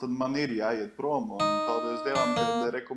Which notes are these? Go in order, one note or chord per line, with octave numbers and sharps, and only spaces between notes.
D#4
D4
A#3